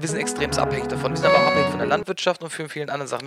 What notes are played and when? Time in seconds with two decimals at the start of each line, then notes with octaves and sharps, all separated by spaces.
0.09 G#3
0.22 B3
0.38 D2
0.52 C#3
0.66 G#3
0.80 B3
0.95 C#3
1.10 E3
1.24 F#3 C#5
1.38 B3
1.53 F#2
1.67 D3
1.82 G#3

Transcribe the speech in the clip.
wir sind extrem abhängig davon. Wir sind aber Okay. auch abhängig von der Landwirtschaft und vielen, vielen anderen Sachen.